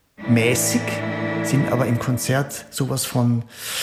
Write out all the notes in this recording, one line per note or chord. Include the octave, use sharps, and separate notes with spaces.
A2 E3 A3 A#3 D4 E4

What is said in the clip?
mäßig, sind aber im Konzert sowas von,